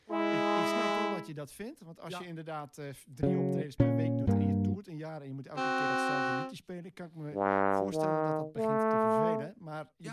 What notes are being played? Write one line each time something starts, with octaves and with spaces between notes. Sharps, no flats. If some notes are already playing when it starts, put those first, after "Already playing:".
G#3 E4
C#3 F#3
A#2 C#4
G2 A#3
C4 F#4
G2
D#3
A3